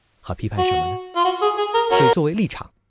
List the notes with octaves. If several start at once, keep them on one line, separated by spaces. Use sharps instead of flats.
F#4
F4
F#4
G#4
G#4
A#4
C#4 F#4 A#4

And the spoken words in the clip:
和批判什么呢？所以，作为立场，